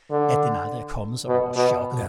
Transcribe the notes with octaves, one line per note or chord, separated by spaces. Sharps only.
D3
B2
B2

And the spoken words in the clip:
at den aldrig er kommet sig over chokket. Ja.